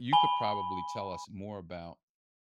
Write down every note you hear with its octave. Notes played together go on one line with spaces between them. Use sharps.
G#5 B5 G7